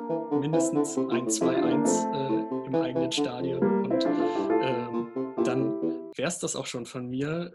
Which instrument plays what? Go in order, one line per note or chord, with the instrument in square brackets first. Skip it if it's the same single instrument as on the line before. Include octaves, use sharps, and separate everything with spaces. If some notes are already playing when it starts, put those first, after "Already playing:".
Already playing: [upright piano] A#3 D4
[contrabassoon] E3
D3
[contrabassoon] E3 [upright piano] C4 E4
[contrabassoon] D3
C3
A#2
A2
[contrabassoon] F2 [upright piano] E4 G4
[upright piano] D4 F4
[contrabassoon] E2
[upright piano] A#3 D4
[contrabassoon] F2 [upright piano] A3 C4
[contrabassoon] A2
C3
E3
E3
D3
F2
[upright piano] G3 A#3
C4 E4
[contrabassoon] F2 [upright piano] D4 F4
[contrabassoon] E2
[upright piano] F4 A4
[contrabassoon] G2 [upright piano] E4 G4
[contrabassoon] A2 [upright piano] F4 A4
[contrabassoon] A#2
A#2
C3
[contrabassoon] A#2 [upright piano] E4 G4
[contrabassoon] A2
E2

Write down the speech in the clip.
mindestens ein 2-1 äh, im eigenen Stadion und ähm, dann wäre es das auch schon von mir.